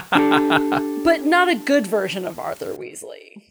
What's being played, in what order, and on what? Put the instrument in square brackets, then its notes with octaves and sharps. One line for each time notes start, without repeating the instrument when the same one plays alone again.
[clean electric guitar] D4 G4 A4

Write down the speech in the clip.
but not a good version of Arthur Weasley.